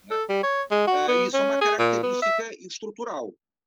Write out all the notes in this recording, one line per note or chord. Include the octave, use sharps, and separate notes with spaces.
A4
G3
C#5
G#3
F#4
B3
C#4
G#4
A#2
B3
E5